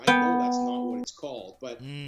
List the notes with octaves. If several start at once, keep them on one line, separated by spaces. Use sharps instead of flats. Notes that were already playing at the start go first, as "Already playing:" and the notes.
B3 G5